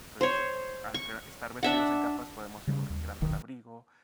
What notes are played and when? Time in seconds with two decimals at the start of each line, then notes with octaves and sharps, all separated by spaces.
0.21 C5 C#5
0.94 C#6
1.63 D4 E5 F#5
2.67 C#3 G3
2.90 D#2
3.21 D#1 B1 D#3